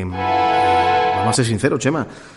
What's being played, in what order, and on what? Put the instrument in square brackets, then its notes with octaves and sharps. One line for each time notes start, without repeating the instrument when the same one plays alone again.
[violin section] E4 F4 A4 B4 F#5 G#5